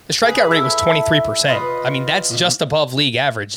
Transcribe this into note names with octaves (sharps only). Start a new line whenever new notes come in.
G#4 B4
E4 A4 E5
F4 B4 D#5